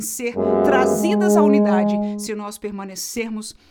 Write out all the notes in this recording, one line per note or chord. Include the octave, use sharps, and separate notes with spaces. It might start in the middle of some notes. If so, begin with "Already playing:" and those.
F#2 G#3 A#3 B3 G4
G#3